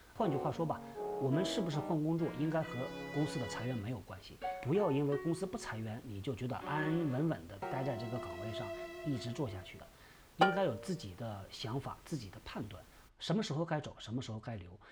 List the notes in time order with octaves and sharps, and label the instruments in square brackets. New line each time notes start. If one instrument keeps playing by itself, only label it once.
[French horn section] D3 F3 B3 C4 F#4
C#3 A#3
D2 D#3 F#3 G#4
A#3 B3 C#4 D#4 E4
E2 D3 G3 D4 D#4
[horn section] D3 A#3 [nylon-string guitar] F3 D#4
[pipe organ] C#3 [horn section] B4
[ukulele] C#5 F#5
F#4 A4
F#4
[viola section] F#3 D4
[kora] F#3 G4 A#4 [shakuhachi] F4 [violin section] E5
[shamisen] A#4 D5 G5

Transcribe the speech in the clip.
换句话说吧，我们是不是换工作，应该和公司的裁员没有关系。不要因为公司不裁员，你就觉得安安稳稳的待在这个岗位上一直做下去的。应该有自己的想法，自己的判断，什么时候该走，什么时候该留。